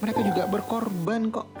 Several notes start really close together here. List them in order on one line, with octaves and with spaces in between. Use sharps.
C5 A5 G5 F#5